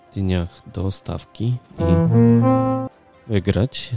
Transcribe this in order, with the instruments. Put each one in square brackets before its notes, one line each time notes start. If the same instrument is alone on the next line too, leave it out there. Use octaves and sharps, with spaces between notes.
[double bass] E3
A#2 A#3
C4